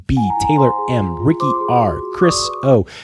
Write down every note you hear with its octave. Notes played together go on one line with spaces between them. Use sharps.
E4 F#5 G#5
G#5 A#5
E4
G#5 A#5
C5 A#5 C6
G#4
F4
F4
C5 C6 D6
G#4
F#4
F#4
D6
D5 C#6 D#6
B4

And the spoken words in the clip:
B, Taylor M, Ricky R, Chris O,